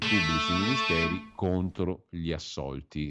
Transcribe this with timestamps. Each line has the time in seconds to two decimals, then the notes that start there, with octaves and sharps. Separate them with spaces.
0.03 A3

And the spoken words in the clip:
pubblici ministeri contro gli assolti.